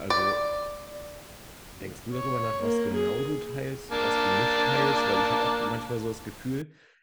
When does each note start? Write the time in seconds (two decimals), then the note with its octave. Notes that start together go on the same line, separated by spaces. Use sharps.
0.10 D5
2.14 C#5
2.62 A#3
2.94 G#4
3.92 A#3 D4 A5